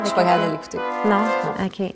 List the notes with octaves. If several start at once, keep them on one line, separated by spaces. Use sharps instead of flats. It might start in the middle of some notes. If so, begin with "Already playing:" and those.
Already playing: G#3 C4 E4
B4
B3 D4 F4 B4
C5